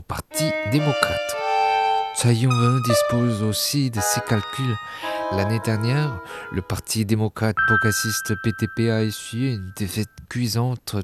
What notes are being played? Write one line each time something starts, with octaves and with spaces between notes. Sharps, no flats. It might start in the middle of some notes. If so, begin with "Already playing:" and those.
D#4
D5 F5
A4 G5
D#6
D5
G#4 B4 D#5 F#5 G#5 F6
A#5 D#6
D#4 E4 C5 G#5
E4 A#4
G#4 A#4 B4
E6 G6